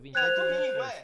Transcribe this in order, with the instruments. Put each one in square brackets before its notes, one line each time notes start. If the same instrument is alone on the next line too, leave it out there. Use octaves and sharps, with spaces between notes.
[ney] C5 [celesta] F#6 G#6 F7